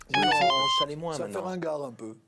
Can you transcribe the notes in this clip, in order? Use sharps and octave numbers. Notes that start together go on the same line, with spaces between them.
G#5
F#5
A5
F5
C6